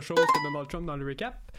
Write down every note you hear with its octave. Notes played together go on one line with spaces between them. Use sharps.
B4
A#5
C6
B5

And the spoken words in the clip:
chose que Donald Trump dans le recap.